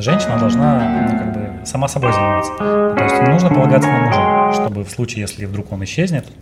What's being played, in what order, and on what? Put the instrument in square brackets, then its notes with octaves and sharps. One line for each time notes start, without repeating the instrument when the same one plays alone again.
[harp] F2 F#3 B4 D#5 G#5 D#6
D3 E3 A#3
F#2
F#2 C4 E5 F#5 A5
F#3 A3 B3 C#4 F4
[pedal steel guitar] D#4 G4 C5
G#3
C#4 F#4 G#4 B4
D3 A3
A#4 C#5 G#5
F#3 G#3 G5 C6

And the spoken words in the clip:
Женщина должна, ну, как бы, сама собой заниматься. То есть не, нужно полагаться на мужа, чтобы в случае, если вдруг он исчезнет,